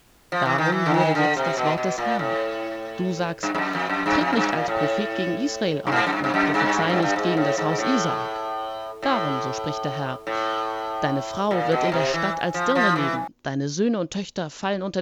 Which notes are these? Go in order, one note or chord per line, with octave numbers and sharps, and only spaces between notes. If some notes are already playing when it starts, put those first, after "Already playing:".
F3
E3
D#3
E3
D3
D#3
D3
C3
B2
B2
A#2
A2
G2
G2
F#2
F2
F#2
G2
F2
G#2
G2
A#2
A2
G2
G#2
F#2
G2
G2
F#2
G2
F#2
G2
G#2
A2
G#2
A2
A2
A2
A#2
B2
C3
E3
F3
F3
E3